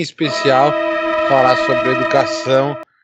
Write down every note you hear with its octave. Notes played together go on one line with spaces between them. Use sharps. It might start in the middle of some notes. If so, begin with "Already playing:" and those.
E4 D#5 E5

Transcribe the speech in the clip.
especial falar sobre educação